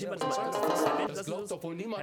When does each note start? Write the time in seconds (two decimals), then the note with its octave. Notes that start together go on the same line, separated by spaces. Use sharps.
0.21 C4
0.55 G#3
0.63 D#3
0.70 F3
0.78 D#3
0.86 D3